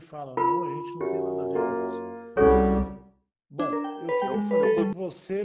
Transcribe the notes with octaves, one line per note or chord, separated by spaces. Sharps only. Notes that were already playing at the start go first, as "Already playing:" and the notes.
F4 A#4 B5
F#2 G4
A#3 F4
C2 G3 C#4 F#4 G#4 A4 C#5
D4
A#4
G5
B4
G5
G#3
B4
A4
G3